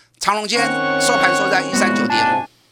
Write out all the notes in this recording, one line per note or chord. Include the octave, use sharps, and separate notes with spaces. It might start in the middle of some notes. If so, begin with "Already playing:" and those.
D#3 C4 C#4 C#5 F#5 C#6
A2 G3 G#3 B3 C4 F#4
G#2 C3 D4 G#5 A5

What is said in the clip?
长隆今天收盘收在一三九点五，